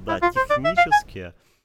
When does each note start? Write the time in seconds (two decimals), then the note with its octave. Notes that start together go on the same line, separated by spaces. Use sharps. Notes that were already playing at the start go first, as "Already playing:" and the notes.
0.09 E4
0.22 F4
0.37 C5
0.50 D5
0.64 E5
0.78 F5
0.92 G#5